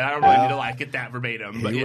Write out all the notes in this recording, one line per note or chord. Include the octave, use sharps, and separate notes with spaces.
G5